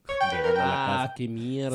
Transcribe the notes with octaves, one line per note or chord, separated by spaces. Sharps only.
C#5
G5
B4
A#4
G5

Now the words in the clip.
llegando a la Ah, casa. qué mierda.